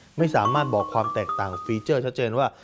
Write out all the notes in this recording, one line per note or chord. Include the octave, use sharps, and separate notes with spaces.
D#4
C#6
D#4 C6
C#6
B4
D6
G4 D#6
D#6
D#4